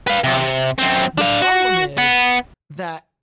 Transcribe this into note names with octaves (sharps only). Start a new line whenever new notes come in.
B4 F5
C3
F#2 C4
D4 F5
F#4
B3